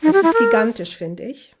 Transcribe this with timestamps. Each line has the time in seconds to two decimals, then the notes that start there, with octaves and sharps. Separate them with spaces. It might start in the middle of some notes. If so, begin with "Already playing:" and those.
0.03 D#4
0.13 G4
0.23 E4
0.33 A#4